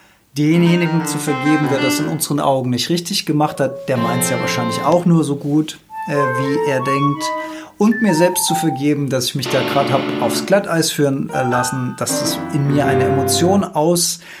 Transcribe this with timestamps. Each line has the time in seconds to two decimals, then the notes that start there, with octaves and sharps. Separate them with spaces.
0.53 C#2
0.66 D#4
0.84 D#3
0.99 D3
1.27 C4
1.45 C4
1.62 B2
1.77 D4
1.97 D2
3.48 C#5
3.95 A#2 F3 C4 A4
5.92 A5
6.14 A4 C5
6.41 A4 A#5
6.67 A5
6.79 C#6
7.12 D#4 B5
7.92 A6
8.09 A#5
8.33 A5
8.48 G5
9.46 A3 D4 F4 F#4
11.29 A#4 G5
11.51 A5 D#6 F#6 G6
12.09 D#3 C4 D4
12.25 F2 E4
12.65 E2 B2
12.83 G2 C3 G#3 C4 F4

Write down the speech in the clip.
Denjenigen zu vergeben, der das in unseren Augen nicht richtig gemacht hat, der meint es ja wahrscheinlich auch nur so gut, äh, wie er denkt. Und mir selbst zu vergeben, dass ich mich da gerade hab aufs Glatteis führen äh, lassen, dass das in mir eine Emotion aus